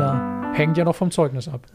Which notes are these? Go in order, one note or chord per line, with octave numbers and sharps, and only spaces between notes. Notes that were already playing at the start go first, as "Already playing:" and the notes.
Already playing: G2 E6
B3
D4